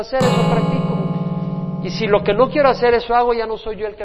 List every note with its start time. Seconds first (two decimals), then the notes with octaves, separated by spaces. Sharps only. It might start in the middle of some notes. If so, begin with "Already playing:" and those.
0.21 A1 D3 F#3 A3 C#4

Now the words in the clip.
hacer, eso practico. Y si lo que no quiero hacer, eso hago, ya no soy yo el que